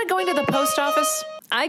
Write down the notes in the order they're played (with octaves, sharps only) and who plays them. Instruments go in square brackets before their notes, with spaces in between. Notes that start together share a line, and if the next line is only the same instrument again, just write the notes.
[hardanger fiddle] C#5
D#5
D#5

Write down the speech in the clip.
of going to the post office, I